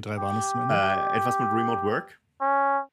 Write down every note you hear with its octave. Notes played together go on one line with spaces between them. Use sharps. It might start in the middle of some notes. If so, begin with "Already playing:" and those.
G4
C#4